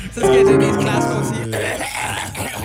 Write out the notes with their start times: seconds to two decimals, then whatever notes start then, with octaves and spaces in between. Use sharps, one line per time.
0.23 F2 G4
0.46 C#3 E3 G#3 C#4
0.68 G#2
0.91 F3 A#3 D#4
1.13 C#2